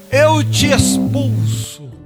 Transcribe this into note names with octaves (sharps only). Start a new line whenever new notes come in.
A2
G3 C4
A2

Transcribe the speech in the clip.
eu te expulso.